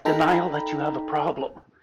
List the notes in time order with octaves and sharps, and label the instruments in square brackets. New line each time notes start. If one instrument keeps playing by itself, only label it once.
[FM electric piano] D#4 A4 G5 A#5 B5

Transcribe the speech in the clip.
denial that you have a problem.